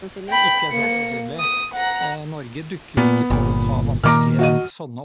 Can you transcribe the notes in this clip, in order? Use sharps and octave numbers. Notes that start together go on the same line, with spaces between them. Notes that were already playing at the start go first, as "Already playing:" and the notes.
G5 B5
A#3 C#7
D#6
F#5 A#5
A#2 B3
G1 A#2
A#2 D#3 A#3 A#5 D6 F6
F#4 D#5 D#7